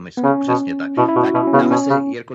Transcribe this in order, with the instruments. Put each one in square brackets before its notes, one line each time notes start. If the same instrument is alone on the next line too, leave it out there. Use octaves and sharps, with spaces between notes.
[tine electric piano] B3
[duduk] C#3 [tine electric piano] C#4
[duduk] B2
[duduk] B2 [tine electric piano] E4
[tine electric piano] E4
[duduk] B2 [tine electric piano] F#4
[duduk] B2 [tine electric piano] E4
[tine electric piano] C#4
[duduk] C#3 [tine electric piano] B3
[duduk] B2 [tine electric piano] C#4
[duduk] C#3